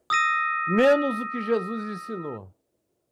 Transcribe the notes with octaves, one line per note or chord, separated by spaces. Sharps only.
D#6 E6 A#6 D#7